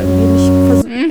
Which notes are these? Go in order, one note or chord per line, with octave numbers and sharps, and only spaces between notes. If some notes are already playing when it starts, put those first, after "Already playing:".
Already playing: F#2 F#3 C#4